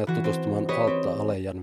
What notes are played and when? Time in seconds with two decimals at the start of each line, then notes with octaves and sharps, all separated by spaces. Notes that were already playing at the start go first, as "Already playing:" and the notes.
0.07 E3 F#4
0.24 C4
0.69 G4 B4 C#5 D#5
0.87 C4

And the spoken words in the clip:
ja tutustumaan altta-alejan